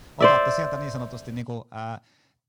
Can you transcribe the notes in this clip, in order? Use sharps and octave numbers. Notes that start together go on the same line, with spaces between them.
C5 D5 E5